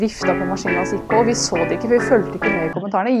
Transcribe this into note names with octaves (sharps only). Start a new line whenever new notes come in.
C#3 F#3 C#4 G4
B2 A3 C#4 E4 A4
C#3 E3 B3 F#4
B2 G3 D4 G4 B4
C#3 F#3 A3
E3 G3 C#4 E4 G4